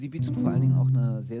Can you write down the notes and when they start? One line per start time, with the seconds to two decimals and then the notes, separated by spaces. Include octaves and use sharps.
0.19 B2
0.28 D4
0.37 B3
0.46 F3
0.55 C3